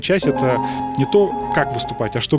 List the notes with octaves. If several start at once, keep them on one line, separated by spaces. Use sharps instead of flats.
C3 G#3 C4 C5
G#5
A#5
G#5
G#5
G#5
C3 G#3 C4 G#5
A#5
G#5
F5
G#5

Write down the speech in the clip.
часть это не то, как выступать, а что